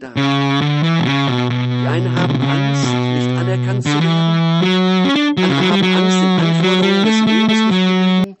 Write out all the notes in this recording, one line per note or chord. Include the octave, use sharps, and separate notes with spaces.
C#3
D3
E3
B2
C#3
B2
B2
E3
D3
C#3
B2
D3
E3
F#3
C#4
D4
F#3
C#3
F#3
G3
F#3
E3
F#3
G3
A3
A3
A3
F#3